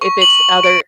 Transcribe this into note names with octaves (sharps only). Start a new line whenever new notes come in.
C#6
F#7
D7